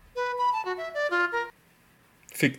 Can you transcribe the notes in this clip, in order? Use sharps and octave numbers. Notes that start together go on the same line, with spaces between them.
B4
B5
A5
F#4
E5
D5
F4
A#4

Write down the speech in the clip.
Fick